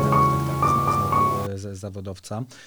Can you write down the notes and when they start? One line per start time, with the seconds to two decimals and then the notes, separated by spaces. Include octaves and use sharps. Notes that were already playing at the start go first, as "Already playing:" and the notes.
Already playing: E2 C#3 G#3 C#4 C#6
0.12 C#6
0.62 D6
0.87 D6
1.12 C#6